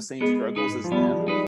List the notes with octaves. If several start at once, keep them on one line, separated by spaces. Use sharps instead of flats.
G#3 B3
D#4 B4
F3
G3 B3
G#3
G3 D#4 B4